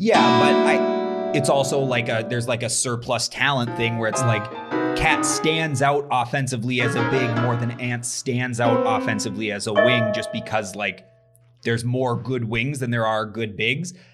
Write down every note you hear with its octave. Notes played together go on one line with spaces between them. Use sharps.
G3 A3 A#3 D4 E4 F#4
F3
G4 C5 E5 G#5 D#6
A#3 A5
C3 D#3 F#4 B4
C#2 G#2 D4 D#6
G#4
C#3 C#4 A4
F#3 G#3 C#4 D#4 A#4 C5
G#3 A#3 D4
F3 F#3 C#4 E4
B3 C4
A#4 D#5 E5 G#5 C#6